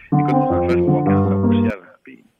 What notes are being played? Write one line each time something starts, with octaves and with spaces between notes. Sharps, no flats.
D3
C4
F2
F3
D3
G2
G2
A#3